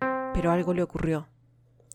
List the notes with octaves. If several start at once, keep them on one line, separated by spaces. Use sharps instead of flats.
C4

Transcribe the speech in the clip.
Pero algo le ocurrió.